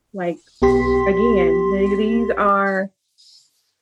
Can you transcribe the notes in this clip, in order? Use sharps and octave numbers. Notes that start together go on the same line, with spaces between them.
B1 B3 G4 C6 B6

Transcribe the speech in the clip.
Like, again, these are